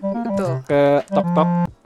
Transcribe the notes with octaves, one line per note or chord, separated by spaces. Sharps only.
G3
A#3
A#3
G3
C3
G3
F3